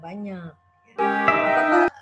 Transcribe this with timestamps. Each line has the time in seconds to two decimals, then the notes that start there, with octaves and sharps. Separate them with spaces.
0.99 G#3 C#4 G4 A#4 G#5
1.28 D#4 E5 D7
1.46 D#5 G5
1.72 F4 F5